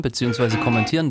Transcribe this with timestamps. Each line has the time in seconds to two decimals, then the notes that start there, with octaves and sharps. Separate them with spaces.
0.25 A#4
0.38 B4
0.50 A#2 C#3 C4 D#4
0.72 A#3 F#4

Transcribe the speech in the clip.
beziehungsweise kommentieren